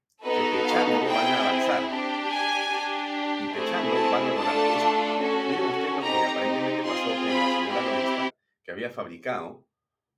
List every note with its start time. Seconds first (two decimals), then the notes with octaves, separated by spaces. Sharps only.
0.23 B3 D#4 F#4 A4 B4
0.65 F5
1.05 C4 E4 G#4 G5
1.88 D4 G4
2.30 G#5
2.71 D4 G4
3.54 A3 C4 E4 G#4
3.95 A5
4.36 A3 D4 F4 A4 A5
5.20 C#4 F#4 A4
6.02 C4 D#4 G4 A#5
6.85 C4 F4 G#4 C6
7.27 B5
7.68 C4 E4 G4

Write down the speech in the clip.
que pechando van a avanzar y pechando van a lograr esto. Miren ustedes lo que aparentemente pasó con la señora Lovista, que había fabricado